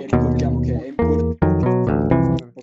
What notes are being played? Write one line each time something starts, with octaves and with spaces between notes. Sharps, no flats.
D#2 B2
E2 A#3
F2 D#3 F#3
B2 F#3
A1 D2 A#2
C2 F2 C3 E3